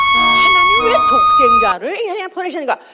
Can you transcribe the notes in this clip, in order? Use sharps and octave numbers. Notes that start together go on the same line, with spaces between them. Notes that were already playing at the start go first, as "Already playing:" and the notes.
Already playing: C#6
A#3 D#4 F#4
B3 D#4 D#6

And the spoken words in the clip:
하나님 왜 독생자를 이 세상에 보내시는가?